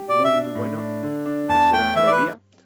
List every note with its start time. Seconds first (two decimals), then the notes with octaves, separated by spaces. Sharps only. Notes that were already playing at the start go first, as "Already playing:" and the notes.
Already playing: G4
0.08 B2 D5
0.24 E5
0.33 D4
0.55 A2
0.78 D4
1.03 D3
1.26 D4
1.49 E2 A5
1.73 A3 G5
1.95 E3 E5
2.07 D5
2.12 B4